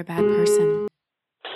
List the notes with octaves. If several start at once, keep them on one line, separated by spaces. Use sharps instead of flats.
G#3